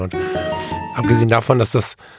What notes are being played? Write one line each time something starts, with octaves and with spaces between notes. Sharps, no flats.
F#4
D#5
A#5
A5
D4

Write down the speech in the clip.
Und abgesehen davon, dass das